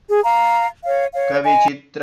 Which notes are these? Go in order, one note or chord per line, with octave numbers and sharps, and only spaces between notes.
G#4
F5 A#5
C#5 F5
C#5 F5
D#5 G#5